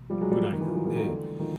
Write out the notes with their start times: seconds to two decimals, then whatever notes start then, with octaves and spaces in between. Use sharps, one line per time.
0.10 F3 G3
0.21 F#3 G#3
0.31 F3 G3
0.53 D#3
0.61 E3
0.68 F3
0.75 E3 F#3
0.85 G#3 A#3
0.96 D#3 F3
1.07 D3 E3
1.39 D#3 F3